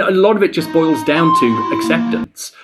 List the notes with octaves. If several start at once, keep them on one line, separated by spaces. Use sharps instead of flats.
D#4
C6
F#4
E4
A#3
F3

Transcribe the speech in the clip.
a lot of it just boils down to acceptance